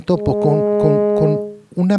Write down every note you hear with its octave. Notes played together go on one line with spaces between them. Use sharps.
G#3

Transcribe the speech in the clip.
topo con, con, una